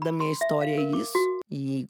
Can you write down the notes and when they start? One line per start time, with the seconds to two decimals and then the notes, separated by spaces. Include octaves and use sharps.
0.02 B5
0.20 C6
0.41 E5
0.61 F5
0.78 A#4
0.93 D6
1.15 F#4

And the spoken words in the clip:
da minha história isso. E